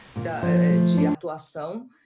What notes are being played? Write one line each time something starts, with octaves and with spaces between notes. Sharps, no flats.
A#2
F3
A3
D4